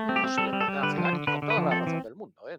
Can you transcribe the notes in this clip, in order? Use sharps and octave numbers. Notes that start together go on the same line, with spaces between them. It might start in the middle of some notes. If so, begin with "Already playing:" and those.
Already playing: A3
C4
G4
C4
G3 A4
G3
A4
G3
D3 B4
F3
C5
D3
D3 B4
D3
B4
F3
C4 A4
E3